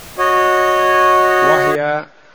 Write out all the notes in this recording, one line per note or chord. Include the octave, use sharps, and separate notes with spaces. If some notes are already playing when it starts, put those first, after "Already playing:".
F#4 C#5 D#5